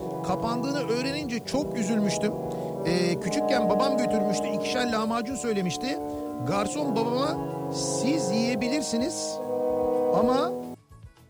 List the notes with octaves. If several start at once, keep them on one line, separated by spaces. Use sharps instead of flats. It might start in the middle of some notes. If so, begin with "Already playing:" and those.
Already playing: F#2 C#3 E3 F#3
D#2 C#3 E3 G3
G#3
F#3
G3
F#2 D3 G#3
D2 D3
A3
A#3
C4
F#2 C#3 E3 C#4
C#4
C4
G#2 D#3
B3
E2 B2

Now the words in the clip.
Kapandığını öğrenince çok üzülmüştüm. Ee, küçükken babam götürmüştü. ikişer lahmacun söylemişti. Garson babama siz yiyebilirsiniz ama